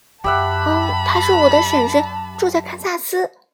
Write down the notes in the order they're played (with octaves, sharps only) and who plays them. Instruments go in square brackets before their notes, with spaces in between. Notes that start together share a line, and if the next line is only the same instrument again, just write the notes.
[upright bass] F#2 [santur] G4 E5 F#5 [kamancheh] A5 [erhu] B5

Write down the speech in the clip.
“哦，她是我的婶婶，住在堪萨斯。”